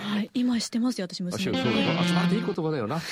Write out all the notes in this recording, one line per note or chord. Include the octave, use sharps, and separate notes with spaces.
C4
A3
C#4
E3
F3